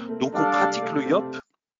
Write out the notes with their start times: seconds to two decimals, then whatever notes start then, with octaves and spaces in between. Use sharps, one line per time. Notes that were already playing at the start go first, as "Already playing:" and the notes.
Already playing: A#3 C4
0.09 A3
0.34 G3 D4 A4 D5 F5
0.58 G3
0.82 A3
1.06 C4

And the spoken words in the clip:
Donc on pratique le YOP